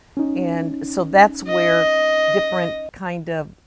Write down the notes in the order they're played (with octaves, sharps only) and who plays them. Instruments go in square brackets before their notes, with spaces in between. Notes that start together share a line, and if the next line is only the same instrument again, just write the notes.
[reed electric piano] C#4 D#4
[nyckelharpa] D#5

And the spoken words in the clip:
And so that's where different kind of